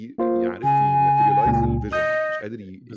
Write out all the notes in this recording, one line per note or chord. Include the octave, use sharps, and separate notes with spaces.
A#3 F4 C5
C#3 G#5
C#2 A#2
D#5 D#6 G6